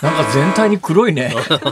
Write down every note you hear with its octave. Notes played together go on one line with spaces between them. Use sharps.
E3 A3 C#4 D#4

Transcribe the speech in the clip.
なんか全体に黒いね。